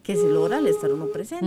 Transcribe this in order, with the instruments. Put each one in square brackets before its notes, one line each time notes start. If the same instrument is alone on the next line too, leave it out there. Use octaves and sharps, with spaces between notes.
[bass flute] G#4